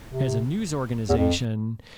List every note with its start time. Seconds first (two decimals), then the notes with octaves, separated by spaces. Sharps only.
0.08 C3
1.10 E2
1.17 F2